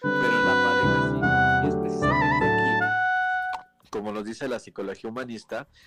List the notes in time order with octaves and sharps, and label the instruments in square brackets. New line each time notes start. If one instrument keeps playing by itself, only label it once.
[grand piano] D3 G3 C4 [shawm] B4
[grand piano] G2 F#3 C4 F#4
D2 C3 E3 G3
[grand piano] E2 C3 G3 [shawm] F#5
[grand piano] D3 F#3 A3 D4 G4
[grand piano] D2 C3 G3 [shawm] D5
[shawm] B5
A5
B5
[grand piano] A2 F#3 A3 D4 A4 [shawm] A5
[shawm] F#5